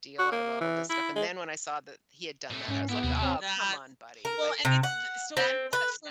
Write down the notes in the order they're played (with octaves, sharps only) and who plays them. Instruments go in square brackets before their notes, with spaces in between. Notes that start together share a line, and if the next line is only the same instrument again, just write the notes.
[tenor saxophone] F#4
A#3
E3
E4
G#3
[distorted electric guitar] A#2 A3
[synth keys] G#2 [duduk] C#4
[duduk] B3 [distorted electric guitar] E4 G4
[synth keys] D#2 C3 [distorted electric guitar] G3 E4
[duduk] C4 [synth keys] C#5 G#5
[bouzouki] A#4
C3
F#5
C4
B4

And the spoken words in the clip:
deal out of all of this stuff? And then when I saw that he had done that, I was like, oh, That's- come on, buddy. Well, Like, and it's so and that- for